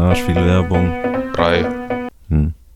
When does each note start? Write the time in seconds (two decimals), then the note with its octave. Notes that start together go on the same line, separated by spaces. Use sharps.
0.11 B3
0.36 B3
0.74 B3
1.04 B3
1.14 C4
1.39 B3
1.54 A#3
1.64 B3
1.90 B3